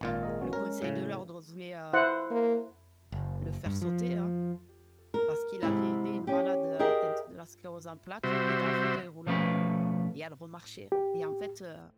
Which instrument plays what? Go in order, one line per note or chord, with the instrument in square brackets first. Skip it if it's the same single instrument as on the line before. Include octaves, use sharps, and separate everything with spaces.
[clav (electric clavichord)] G#1 A#2 F4
[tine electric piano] G#4 A#4 D#5
B3 C#4 F#4
[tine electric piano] G#3 C#4 C#5 [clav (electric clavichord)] A#4
[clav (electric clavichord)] A2 C#3
[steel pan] E4 C5 F#5
[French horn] A#3
[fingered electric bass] F#1
G2
F3
[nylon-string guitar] A#4
G#2 C3 E4
C#4 G4
G4 G#4 A#4 D#5 E5 G5
[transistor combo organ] C3 G3 F#4 C5 E5
[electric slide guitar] B2 F3 A3 C#4 B4
[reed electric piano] G4